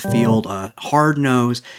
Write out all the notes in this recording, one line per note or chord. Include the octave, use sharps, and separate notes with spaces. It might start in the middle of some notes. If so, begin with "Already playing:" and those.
A#2 C#3 G3